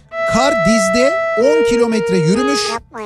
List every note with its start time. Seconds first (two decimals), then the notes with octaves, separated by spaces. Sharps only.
0.14 E5
1.43 A#4
1.88 A#4
2.36 G#4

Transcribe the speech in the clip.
kar dizde 10 kilometre yürümüş ya.